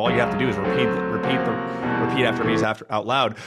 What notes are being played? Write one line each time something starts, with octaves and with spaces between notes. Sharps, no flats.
C#2 C#3 F#3
D3 F#3 A3 C4
C3 F3 A#3 C#4 F#4
E2 B2 G3
C3 E3 A3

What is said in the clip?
All you have to do is repeat repeat the repeat after me is after out loud.